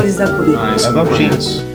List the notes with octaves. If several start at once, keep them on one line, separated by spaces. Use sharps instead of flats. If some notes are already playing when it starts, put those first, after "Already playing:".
F2 D3 G3 A#3 F6
E6
E6
E6
F2 D3 G3 A#3